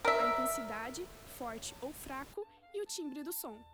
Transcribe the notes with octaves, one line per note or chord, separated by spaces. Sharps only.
A#4 E5